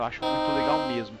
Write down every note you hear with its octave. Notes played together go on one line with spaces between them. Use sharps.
C4 D#4